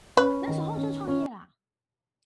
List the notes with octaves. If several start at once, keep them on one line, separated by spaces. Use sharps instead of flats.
C#4 B4
D#3
C#4
C#4